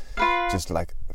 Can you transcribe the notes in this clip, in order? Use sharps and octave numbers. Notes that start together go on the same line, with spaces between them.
F4 B4 F5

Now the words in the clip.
Just like